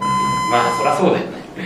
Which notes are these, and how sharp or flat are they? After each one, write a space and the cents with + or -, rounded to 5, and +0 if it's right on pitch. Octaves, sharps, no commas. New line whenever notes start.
C6 -45